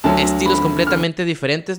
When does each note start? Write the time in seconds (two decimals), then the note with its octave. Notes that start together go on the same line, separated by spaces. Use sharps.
0.04 D2 D3 F#3 A5
0.46 B5
0.87 F6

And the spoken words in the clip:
estilos completamente diferentes.